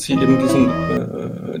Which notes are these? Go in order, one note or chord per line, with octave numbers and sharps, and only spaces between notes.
E3
D#5
C4
C#5
E4
E2 D#5